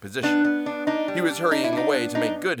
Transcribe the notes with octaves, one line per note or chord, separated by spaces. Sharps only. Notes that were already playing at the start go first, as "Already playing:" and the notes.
B3 D4
B3
D4
D4 D#4
G3
D4
D4 D#4
E4
D4 D#4
B3
D4 D#4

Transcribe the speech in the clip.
position. He was hurrying away to make good